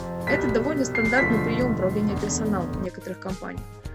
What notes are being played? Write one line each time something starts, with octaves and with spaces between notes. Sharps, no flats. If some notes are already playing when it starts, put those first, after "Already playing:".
Already playing: F2 C3 F3 C4
C2 B2 G3 B6
C7
E1 D2 D3 F3 A3 B6
F1 E2 D3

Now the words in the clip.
Это довольно стандартный прием управления персоналом в некоторых компаниях.